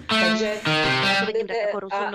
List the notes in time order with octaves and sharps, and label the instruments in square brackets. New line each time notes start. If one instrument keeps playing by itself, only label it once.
[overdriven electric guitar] A3
D#3
C3
G3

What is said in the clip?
Takže já to vidím tak jako rozumnost.